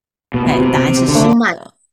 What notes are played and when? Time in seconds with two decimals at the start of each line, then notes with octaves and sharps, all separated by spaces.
0.34 B2
0.46 B2
0.58 C3
1.08 D3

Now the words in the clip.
哎，答案是是的。